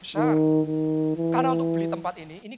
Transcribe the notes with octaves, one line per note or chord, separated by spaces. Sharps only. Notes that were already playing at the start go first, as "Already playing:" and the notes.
D#3
D#3
E3